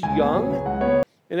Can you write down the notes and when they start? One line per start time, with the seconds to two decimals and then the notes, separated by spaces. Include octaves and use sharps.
0.03 C#2 G#5
0.19 B3
0.34 F#3
0.50 C#3
0.65 C#2 F#5
0.81 B3 C#5